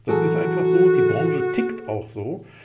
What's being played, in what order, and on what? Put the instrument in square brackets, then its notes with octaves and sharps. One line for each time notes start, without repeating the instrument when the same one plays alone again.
[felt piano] E3 F#3 [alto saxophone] F#4 [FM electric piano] G#4 A4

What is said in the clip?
Das ist einfach so. Die Branche tickt auch so.